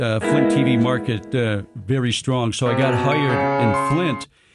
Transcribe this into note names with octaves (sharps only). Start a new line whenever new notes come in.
G#3 A#3 B3 E4
C3
B2
C#7
C#3
C6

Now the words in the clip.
Uh, Flint TV market, uh, very strong. So I got hired in Flint,